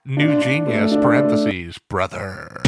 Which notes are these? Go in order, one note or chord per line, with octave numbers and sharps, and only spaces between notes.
D4
D4
A3
D4
A3